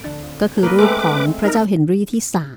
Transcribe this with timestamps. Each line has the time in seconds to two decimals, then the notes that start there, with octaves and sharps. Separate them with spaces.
0.63 A#3 B4 D#5
0.79 G#3 A3 C4 B4 D6
1.44 D#4 A#4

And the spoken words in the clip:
ก็คือรูปของพระเจ้าเฮนรี่ที่